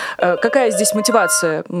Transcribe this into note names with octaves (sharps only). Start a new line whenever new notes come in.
C5
D5
D#5
C6
F6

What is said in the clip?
Э, какая здесь мотивация?